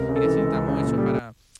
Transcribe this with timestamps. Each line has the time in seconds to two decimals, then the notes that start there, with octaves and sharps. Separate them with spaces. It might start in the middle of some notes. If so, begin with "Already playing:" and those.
Already playing: C#2 C3 A#4
0.09 C#3
0.16 A4
0.24 E3
0.38 G#3
0.53 C#2
0.68 C#3
0.83 A#2
0.98 G3